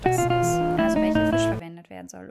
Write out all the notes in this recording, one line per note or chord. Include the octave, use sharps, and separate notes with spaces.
B2 F#4
F4
B2
F4
E3
D4
A3 E4
A3 D#4
A2 D#4
A2 E4